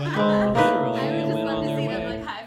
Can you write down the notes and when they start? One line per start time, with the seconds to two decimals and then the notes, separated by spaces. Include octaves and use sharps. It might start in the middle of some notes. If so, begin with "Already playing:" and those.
0.16 G#3 C4 B4
0.55 A2 A#3 D#4 B4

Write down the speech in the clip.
went on literally I and went on their way. them like high